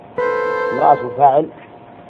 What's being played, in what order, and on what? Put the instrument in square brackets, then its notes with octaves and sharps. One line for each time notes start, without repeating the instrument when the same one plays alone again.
[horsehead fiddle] A4 C5 [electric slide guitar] B4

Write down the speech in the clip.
امرأة فاعل